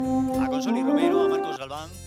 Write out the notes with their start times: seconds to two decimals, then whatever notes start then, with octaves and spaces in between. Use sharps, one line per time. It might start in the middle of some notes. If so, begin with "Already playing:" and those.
Already playing: C4
0.66 A#3
0.77 C4
0.88 D4
1.00 F4
1.12 G4